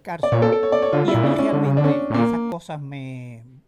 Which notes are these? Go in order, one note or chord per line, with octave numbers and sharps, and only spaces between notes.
D5
A#2 C#5
A4
A4
C#5
D5
C#5
D3 F4
E4
A#2
C#3 D4
C#4
D3
C#3
D3 D4
C#4
A2
A#2 A#3